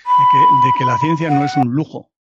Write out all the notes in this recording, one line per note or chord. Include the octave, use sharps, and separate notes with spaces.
B5
F#5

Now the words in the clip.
de, que, de que la ciencia no es un lujo.